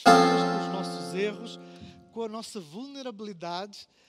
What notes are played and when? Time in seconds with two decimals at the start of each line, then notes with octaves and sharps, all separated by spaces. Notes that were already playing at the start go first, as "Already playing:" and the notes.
0.06 F3 C4 C#4 F4 A4